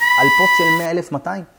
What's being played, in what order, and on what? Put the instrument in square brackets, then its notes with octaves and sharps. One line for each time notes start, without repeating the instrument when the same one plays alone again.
[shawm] B5